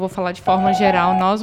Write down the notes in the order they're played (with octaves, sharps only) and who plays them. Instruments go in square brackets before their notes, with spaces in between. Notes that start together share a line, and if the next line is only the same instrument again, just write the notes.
[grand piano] F#5
F#5
G#5